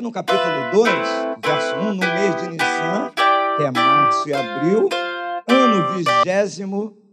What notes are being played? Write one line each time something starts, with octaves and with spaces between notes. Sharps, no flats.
F4 B4 E5
A3 C4 E4 B4
A3 C4 E4 B4
B3 E4 G4
B3 E4 G4
E4 G4 D5 G5
E4 G4 D5 G5
F4 C5 F5
F4 C5 F5
C4 G4 D5
G4 D5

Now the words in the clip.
no capítulo 2, verso 1, no mês de Nissan, que é março e abril, ano vigésimo